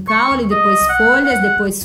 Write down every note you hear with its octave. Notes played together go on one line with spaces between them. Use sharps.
C#6
D#5
F#5
F#5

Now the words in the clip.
caule, depois folhas, depois